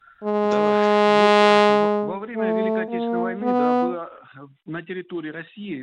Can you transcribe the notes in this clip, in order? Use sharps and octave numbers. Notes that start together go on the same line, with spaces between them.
G#3
A3
A#3
B3